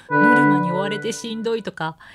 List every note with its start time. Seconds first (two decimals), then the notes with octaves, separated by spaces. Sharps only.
0.11 D3 B4